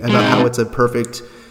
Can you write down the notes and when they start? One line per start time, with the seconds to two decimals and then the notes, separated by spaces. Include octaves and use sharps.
0.10 G#3
0.14 A3
0.18 D#4
0.23 C4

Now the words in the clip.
about how it's a perfect